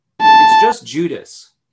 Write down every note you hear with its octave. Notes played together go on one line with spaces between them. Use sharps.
A5